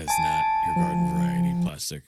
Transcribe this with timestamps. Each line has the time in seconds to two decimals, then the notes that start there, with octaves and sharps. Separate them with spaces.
0.08 G#5 A5
0.76 F3